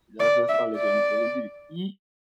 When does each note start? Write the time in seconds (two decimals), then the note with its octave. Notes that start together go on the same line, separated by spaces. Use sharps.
0.20 D5
0.48 E5
0.77 D5